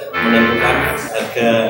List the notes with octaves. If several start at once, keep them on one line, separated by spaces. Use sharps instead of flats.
F2 E3 F4 A4
D2 C3 E3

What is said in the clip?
menentukan harga